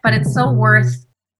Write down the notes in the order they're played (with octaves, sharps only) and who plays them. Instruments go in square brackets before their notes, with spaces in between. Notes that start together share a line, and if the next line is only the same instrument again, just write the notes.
[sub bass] A#2
C#3
C3
C#3
B2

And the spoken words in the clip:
But it's so worth